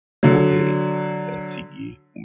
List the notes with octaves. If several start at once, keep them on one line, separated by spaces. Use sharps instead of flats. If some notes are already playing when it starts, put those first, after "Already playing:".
D3 F#3